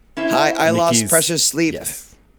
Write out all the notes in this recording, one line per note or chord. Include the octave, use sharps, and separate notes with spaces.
C#4 E4 C5 E5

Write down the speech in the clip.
はい。I lost precious sleep Yes